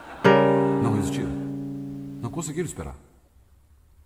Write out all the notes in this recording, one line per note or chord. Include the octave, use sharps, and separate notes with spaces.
C#3 G3 A#4